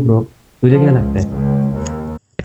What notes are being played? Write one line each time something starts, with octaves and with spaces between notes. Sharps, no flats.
F3
C#2
C#2
D#2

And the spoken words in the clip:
bro तुझे क्या लगता है? I